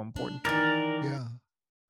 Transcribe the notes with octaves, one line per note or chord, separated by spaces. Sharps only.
D4
D#3 E3 A#4 D5